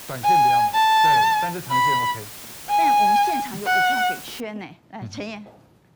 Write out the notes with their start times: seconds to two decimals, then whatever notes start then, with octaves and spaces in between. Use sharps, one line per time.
0.24 G#5
0.74 A5
1.71 B5
2.69 G#5
3.67 F#5